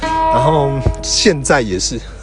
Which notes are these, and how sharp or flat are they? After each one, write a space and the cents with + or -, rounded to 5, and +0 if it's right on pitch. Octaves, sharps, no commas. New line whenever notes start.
E4 -45 G#4 +0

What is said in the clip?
然后现在也是，